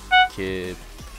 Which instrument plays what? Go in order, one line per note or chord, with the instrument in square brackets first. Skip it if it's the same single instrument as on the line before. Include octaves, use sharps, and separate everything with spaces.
[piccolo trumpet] F#5